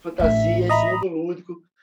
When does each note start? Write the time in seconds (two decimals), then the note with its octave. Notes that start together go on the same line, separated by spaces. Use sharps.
0.20 A1 A3 D4 E5
0.69 D#5 E5 A#5 B5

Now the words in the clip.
Fantasia, esse mundo lúdico